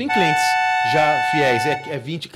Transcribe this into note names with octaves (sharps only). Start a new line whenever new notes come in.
F#5 A5